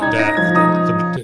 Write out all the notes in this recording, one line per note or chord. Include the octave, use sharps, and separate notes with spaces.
D#4 G#6
D#4 A#6
F3 G#6
D#4 D#6